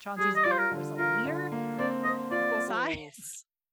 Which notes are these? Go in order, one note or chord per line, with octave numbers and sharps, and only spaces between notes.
G3 G#4
D#5
F4 D5
C5
A#4
D3
F4 A#4
D3
A#3
C4 D5
C4 D#5
F4 D5